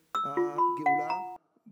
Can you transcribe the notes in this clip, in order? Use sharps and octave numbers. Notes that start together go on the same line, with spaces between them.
E6
F4
B5
F#5
A#5